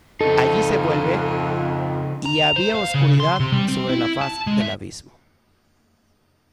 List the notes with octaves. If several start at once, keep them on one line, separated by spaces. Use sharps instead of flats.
F2 C#3 D#4 A4
A#5
C5
F5
C#3
C6
C3
G3
C4
E4
A5
G#3
E5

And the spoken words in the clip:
allí se vuelve y había oscuridad sobre la faz del abismo.